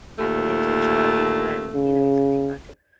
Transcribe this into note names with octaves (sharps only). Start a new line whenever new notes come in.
D#2 A#2 A3
C#3